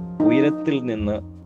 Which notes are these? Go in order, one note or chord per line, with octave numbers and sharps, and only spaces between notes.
D#4